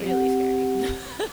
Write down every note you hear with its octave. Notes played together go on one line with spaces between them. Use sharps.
C4 G4 F#5